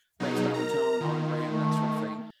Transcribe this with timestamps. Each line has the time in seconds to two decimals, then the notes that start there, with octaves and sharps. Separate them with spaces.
0.20 B2 F#3 D#4 G#4
0.54 A#4 A#5
1.00 D#3 F4
1.47 A3